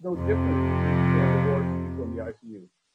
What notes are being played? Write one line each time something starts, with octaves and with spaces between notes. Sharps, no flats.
F2 C3